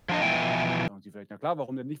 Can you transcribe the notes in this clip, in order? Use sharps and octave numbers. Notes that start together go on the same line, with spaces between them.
F3 D4 D#5
B2 E3 F3 E4 G5 G#5